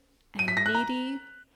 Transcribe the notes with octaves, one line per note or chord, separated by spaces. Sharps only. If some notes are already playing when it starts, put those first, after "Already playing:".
D#7
B6
A#6
F#6
A#5